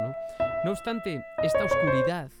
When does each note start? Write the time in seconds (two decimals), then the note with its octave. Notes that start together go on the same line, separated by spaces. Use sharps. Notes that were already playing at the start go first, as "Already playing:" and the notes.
Already playing: E5
0.40 E5
1.38 D#5
1.55 C#5
1.71 C#5
1.87 C5